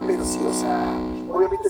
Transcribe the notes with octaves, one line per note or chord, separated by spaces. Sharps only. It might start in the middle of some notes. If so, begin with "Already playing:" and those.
B1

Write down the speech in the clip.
pero sí, o sea, obviamente